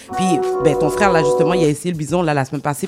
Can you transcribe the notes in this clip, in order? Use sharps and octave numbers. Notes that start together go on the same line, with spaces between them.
F#3 F#4
F#3
F#4
F#3
G2 F4
G2
F#3 E4
G2
B2 D4
B2
B2 D#4